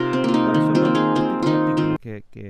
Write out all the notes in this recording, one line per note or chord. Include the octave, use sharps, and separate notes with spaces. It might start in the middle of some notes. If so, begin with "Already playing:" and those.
Already playing: C3 D#4 F4 A#4
C4
A#3 F4
D#4
D#3
C4 F4
A#3
D#4 G#4
A#3 C4 F4
D#3 D#4 F4
D#3 C4 F4